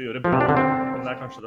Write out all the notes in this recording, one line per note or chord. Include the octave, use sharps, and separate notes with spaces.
F3
C3
D4
D3
C4